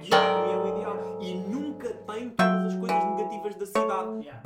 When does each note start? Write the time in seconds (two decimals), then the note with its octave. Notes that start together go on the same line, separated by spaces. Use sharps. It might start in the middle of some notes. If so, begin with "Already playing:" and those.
0.11 G#2 F#3 A4 A#4 D5 G5
2.39 F#3 F4 E5 G5
2.89 E3
3.75 A3 C#5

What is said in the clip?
Yeah, para mim é o ideal. Yeah. E nunca tem todas as coisas negativas da cidade. Yeah.